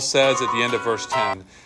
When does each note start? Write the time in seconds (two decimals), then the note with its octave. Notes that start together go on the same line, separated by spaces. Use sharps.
0.23 B3 D4 F#4 A#4 C#6
0.35 C6
0.48 B5 C#6
0.68 C#4 F#4 B4
1.12 G4 C5 E5 A#5 C6